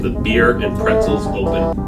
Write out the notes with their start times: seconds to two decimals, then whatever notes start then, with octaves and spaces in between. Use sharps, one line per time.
0.15 G#3
0.31 A3
0.47 G#3
0.64 G#3
0.81 A3
1.03 G#3
1.46 E3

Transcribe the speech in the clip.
the Beer and Pretzels Open